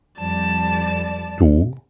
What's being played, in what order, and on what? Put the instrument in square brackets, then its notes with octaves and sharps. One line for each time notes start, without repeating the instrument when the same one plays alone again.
[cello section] F2 G3 D5 [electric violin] A5